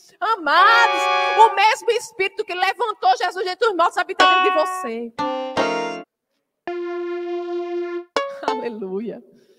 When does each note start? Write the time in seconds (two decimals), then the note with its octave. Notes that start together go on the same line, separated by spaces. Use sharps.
0.58 F#4 G4 C#5 F#5 G#5 D6
4.20 F#4
5.19 C4 D4
5.57 F3 A3 C#4 D#4 A#4 F5
6.67 F4
8.16 C#5
8.48 A4